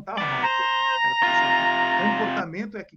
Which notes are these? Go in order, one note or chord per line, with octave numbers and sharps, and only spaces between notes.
B3 D5
C5 A#5
C3 F4